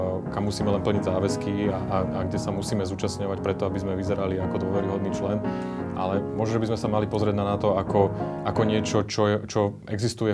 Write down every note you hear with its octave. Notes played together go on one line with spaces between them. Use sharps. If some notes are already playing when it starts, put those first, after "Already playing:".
Already playing: D#2 C#3 F3
C#2 C#3 F3 G#3
F#1 F2 D#3 F#3
G#2 D#3 A#3 D#4
C#3 G#3 B3
B1 B2 F#3
F1 D#2 D#3 A#3 D#4
A#1 G#2 D#3 F#3
G#2 D#3 F#3
F#2 C#3 F#3 B3
F2 C#3 F#3
C#2 B2 G#3 B3 D#4
F1 F2 D#3
A#2 F3 A#3 D#4 A#4
G#2 F3 A#3 F4
B1 B2 G#3 D#4
B2 F#3 C#4 G#4
F#2 C#3 F3 A#3
C#3 G#3 C#4 F4 G#4
D#2 D#3 A#3
C#2 B2 F#3 C#4
F1 F2 F3
F1 D#2 D#3
G#1 G#2 F3 G#3
G#2 D#3 G#3 C#4 F4
F2 D#3 G#3 B3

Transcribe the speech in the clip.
kam musíme len plniť záväzky a, a, a kde sa musíme zúčastňovať preto, aby sme vyzerali ako dôveryhodný člen. Ale možno, by sme sa mali pozrieť na NATO ako, ako niečo, čo, čo existuje